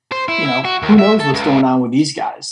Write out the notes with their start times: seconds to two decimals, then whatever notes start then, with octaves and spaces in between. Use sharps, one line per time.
0.12 C5
0.28 E4
0.46 E4
0.65 F#4
0.82 D#2
0.99 E5
1.20 A4
1.34 C#2